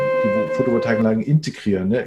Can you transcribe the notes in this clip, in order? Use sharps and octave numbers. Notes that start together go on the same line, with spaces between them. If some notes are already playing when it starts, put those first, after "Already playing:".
Already playing: C5
C5